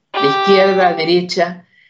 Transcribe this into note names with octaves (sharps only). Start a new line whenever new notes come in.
G4